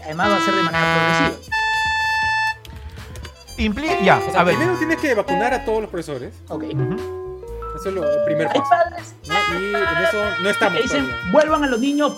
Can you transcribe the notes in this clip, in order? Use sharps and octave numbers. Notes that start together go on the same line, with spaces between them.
E4
E3
A5
F4 G4
B2
C#4
D#4
F#4
A#4
E6
D5
G#5
C#6
G#4
A#4